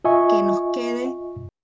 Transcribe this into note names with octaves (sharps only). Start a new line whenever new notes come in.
F4 D#5 E5 G#5 C#6